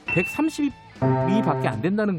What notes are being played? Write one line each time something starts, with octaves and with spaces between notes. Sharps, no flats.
E7
C3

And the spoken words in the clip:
132밖에 안 된다는